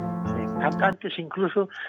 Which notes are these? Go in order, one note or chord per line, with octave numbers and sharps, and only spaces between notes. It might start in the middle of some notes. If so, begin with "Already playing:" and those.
Already playing: A2 F3
A2
F3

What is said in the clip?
Sí. An- Antes incluso